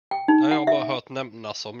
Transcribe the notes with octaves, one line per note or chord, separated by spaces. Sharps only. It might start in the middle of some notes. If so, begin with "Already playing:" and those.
G5
D#4
F#5
E5